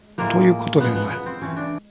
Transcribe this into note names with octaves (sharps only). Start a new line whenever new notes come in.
A2 F3 G#3 A#3
C#3 F3 G#3 B3
B3
B3
C4
C#3 E3 A3 C#4
D4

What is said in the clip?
ということではない